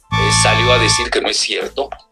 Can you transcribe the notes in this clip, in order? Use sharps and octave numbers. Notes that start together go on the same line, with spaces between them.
A1 A5 C#6 D6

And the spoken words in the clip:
eh, salió a decir que no es cierto